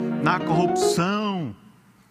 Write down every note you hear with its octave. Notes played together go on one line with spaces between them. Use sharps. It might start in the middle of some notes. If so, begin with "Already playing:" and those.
Already playing: D#3 F#3 A#3
D#4
F4
F#4
F4 G#4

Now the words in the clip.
na corrupção,